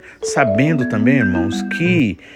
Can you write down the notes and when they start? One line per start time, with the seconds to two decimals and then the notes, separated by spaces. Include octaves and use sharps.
0.23 A4
0.36 E5
0.47 D5
0.68 B3
0.81 G#6
1.00 B3
1.21 G6
1.35 E4
1.53 G3
1.71 G6
1.86 A#2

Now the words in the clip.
Sabendo também, irmãos, que